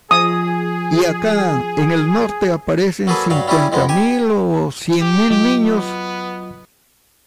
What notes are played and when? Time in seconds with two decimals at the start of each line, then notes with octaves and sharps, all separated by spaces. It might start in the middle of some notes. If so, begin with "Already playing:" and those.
0.11 F3 G#4 D#6
3.07 F#3 A#3 G#4 A4 B4
3.30 G2 F#3 F5
3.48 G3 C#4 E4 G#4 D5
3.72 F2 G#3 B3
3.89 G4 G#5
5.01 G4
5.30 F#3 F4 G4 D#5
5.65 B3